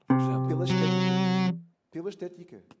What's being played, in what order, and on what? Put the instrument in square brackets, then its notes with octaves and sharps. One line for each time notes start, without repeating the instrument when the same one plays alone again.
[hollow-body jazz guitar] C3
[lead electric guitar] F#3